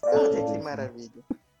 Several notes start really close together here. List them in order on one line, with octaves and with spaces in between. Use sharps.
D5 F5 A4 C#4